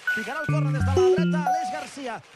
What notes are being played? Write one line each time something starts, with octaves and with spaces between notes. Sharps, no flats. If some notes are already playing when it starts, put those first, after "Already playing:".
F#6
D3
F#2
F#4
F3
F#5